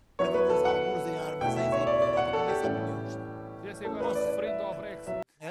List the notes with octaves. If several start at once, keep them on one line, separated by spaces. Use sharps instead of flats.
F#3 B3 E4 C#5
B4
A4
F#5
B2 A3 E4 G5
E5
C#5
D5
D5
F#5
A4
G4
A2 E3 G3 C#4
E3 A3 C#4 E4 A4
B4
D5
D5
E5
F#3 E4 E5